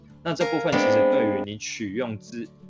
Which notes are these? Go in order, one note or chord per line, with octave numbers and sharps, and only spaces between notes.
A#4 F5 G#5
G#3 B3 C4 D4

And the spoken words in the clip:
那这部分其实对于你取用资